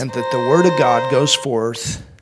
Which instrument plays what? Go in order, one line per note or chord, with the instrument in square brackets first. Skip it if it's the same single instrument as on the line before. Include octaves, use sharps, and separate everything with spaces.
[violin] C5 A#5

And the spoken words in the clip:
and that the word of God goes forth